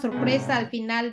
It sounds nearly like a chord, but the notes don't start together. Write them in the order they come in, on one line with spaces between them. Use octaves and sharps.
B3 G#3 C3 C#4 A2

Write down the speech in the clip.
sorpresa al final